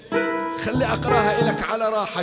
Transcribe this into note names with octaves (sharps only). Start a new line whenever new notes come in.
E4 A#4 B4
A1 D#2 D3
G#4 A#4
D#3 A3 D4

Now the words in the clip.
خلي أقراها إلك على راحة.